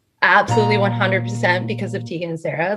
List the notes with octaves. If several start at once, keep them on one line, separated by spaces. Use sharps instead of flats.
A#2 A#5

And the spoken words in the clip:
absolutely 100% because of Tegan and Sara.